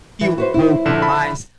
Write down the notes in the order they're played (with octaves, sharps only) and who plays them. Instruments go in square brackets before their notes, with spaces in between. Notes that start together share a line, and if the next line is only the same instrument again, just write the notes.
[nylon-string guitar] E3
F#4 B4 C5
E4
[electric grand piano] A#1 D3 E7
A5 B5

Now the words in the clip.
e um pouco mais.